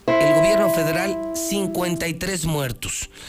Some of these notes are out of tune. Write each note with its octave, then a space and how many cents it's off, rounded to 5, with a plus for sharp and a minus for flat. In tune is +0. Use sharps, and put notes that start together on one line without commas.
E4 +0 C5 +0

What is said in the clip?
el gobierno federal 53 muertos.